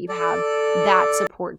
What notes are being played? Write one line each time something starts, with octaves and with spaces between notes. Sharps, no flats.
A4 D5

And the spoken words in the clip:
you have that support